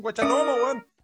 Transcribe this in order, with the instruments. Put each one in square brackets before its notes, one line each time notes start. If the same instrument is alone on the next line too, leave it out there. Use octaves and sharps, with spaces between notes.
[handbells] C#4 E5 C#7 [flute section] A#4 [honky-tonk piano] D5 [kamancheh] D#6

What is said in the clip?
guachalomo, weón.